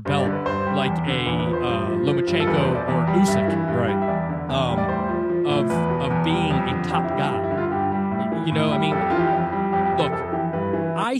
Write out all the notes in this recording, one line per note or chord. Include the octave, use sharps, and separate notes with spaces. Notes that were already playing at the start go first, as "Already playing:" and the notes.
G2 C5
D5
D3
B4
G2 C5
G3
E2
D3
E2 B4
B4
F3
C5
G2
F3
F3
G2
A4
E2 B4
C5
B2
D5
E2
G3
G2 E5
E3
G2
G3
E5
E2 D5
D3
E2
G3
D5
A2 C5
F3
F3
A2
E2 B4
B2
E2
G3
F2
D3
F2 G4
E4
G3
G2 E4
E4
D3
F4
G2 G4
G3
A2
E3
A2
G3
F2 A4
G4
E3 F4
G4
F2
G3
F2 G4
G4
C3
A4
F2 A4
E3 G4
G2 B4
E3